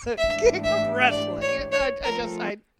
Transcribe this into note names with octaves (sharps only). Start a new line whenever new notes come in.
G#2 E3 A3 D4 G4 E5
E5
D5
C#5
C#5
F3 A3 C4 F4 A4 A#4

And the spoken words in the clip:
the king of wrestling. I, I just I